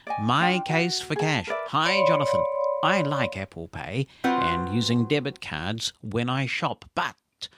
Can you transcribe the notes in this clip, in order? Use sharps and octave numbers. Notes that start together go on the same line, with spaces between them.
D5 D#5 G#5
D4 F4 G5
F#4
G#4 A5
A#4 B4 D5 E5
C#5 D5 F5 B5 C6
F#3 C4 F4 B4 F#5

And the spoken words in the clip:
my case for cash. Hi, Jonathan. I like Apple Pay and using debit cards when I shop, but